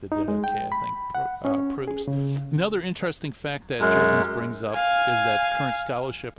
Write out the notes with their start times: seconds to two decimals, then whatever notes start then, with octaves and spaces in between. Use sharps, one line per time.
0.12 D#4
0.28 G#3
0.44 G5
0.72 B5
1.15 F#5
1.45 C#4
1.88 G#4
2.08 C#3
3.80 F#2 G#3
4.71 F5 G#5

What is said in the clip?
the Didache, I think, uh, proves. Another interesting fact that Jurgens brings up is that the current scholarship